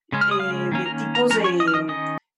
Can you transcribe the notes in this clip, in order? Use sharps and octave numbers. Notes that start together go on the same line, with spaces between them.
C#3 G#3 C#4
F6
D#6
F5 F6
D#3 A#3 C#4
A#4 A#5
A#4 A#5
F3 C#4 A#4 A#5
C#5 C#6
D#5 D#6
F6
D#5 D#6
D#3 C#4 D#5 D#6